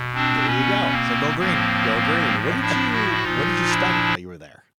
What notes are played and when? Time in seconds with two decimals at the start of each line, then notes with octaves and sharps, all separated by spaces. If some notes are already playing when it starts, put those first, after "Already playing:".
Already playing: B2
0.14 C4 D4
0.45 B3 C#4
0.91 A#3 C4
1.38 A2 F3 A#3 C4
2.61 D4 E4
2.92 E4 F#4
3.22 A#2 F3 D#4 F4
3.69 D4 E4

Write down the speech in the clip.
There you go. So go green. Go green. What did you What did you study while you were there?